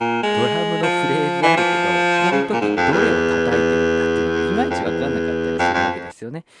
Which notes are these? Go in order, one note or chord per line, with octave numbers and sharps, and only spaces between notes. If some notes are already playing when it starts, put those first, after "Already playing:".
Already playing: A#2
G#3
F3
E3
F3
C#3
A#2
G#2
F2
E2
E2
F2
E2
F2
F2